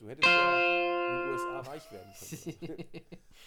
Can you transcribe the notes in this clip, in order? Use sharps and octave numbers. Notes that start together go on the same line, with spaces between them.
F4 C5